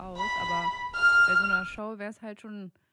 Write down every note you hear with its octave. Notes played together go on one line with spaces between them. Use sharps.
B5
F6